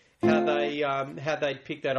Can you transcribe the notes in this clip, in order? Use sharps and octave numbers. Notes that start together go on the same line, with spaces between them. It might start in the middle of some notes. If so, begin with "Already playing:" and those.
A3 C4 F4